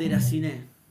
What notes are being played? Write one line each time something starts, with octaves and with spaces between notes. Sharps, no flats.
G3
C#3
B2